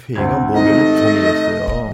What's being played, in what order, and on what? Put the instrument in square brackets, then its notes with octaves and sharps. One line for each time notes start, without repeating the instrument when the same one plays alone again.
[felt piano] D2 C4 G#6
[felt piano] G#2 C3 D#3 [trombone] A3 [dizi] D#5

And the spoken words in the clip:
회의가 목요일 종일했어요.